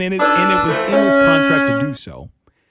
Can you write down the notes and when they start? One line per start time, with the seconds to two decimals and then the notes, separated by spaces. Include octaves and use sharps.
0.19 D4 D#4 A4 B4 D5 D#6
0.68 E3 F3 A3 A4
0.92 C#4 C#5 E5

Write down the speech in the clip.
and, it, and it was in his contract to do so.